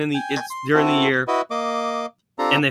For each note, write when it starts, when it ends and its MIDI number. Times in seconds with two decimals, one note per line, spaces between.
0.14 0.46 79
0.14 0.46 80
0.50 0.67 84
0.74 1.08 60
0.74 1.08 64
0.74 1.08 66
0.74 1.08 69
1.27 1.42 64
1.27 1.42 66
1.27 1.42 71
1.27 1.42 75
1.51 2.06 58
1.51 2.06 75
1.51 2.06 86
2.39 2.58 60
2.39 2.58 62
2.39 2.58 65
2.39 2.58 67
2.39 2.58 69
2.39 2.58 82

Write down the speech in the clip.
in the it's during the year, and they